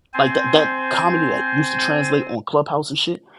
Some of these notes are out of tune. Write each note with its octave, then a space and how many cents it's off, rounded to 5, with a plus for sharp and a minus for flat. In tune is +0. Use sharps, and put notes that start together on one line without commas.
C4 +0 C5 -5 G#5 +20